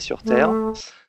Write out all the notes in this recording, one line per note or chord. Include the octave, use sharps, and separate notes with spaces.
A3